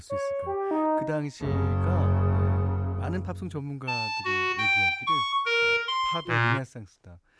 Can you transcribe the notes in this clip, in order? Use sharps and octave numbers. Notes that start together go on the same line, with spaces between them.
C#5
G4
D#4
F#1 C#3
A5
F#4
G5
C#6
A#4
C6
A#2